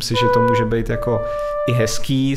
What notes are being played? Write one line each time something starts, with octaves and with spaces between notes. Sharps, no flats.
B4
D5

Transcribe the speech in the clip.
si, že to může být jako i hezký,